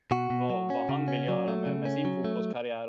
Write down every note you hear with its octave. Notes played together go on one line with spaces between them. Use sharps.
B2 F#4
B2
F#3
C#4
C#3
C#4
F#3
A3
C#3
C#4
F#3
A3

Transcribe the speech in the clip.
vad, vad, han vill göra med, med, sin fotbollskarriär.